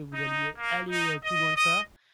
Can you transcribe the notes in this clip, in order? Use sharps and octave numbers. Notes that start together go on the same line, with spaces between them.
D#4
A#3
D#4
D#5
D#5